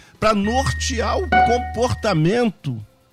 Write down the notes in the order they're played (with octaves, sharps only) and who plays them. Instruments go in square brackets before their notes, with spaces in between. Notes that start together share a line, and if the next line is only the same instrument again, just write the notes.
[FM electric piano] D#2 A#6
[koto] F#5